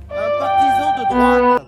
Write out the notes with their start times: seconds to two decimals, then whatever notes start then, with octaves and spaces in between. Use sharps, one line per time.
0.11 D5
0.44 G5
1.12 B3